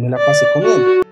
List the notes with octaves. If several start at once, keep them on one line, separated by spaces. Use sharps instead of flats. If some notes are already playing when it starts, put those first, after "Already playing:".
D5
F#4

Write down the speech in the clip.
me la pasé comiendo.